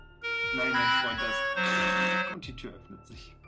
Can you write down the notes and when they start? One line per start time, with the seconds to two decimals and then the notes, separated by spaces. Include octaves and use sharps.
0.22 A#4
0.74 C4 B5 F#6 G#6 A#6
1.17 C#5 C#6
1.56 F#3 C5